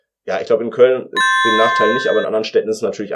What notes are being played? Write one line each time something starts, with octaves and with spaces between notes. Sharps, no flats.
C6 G6 A6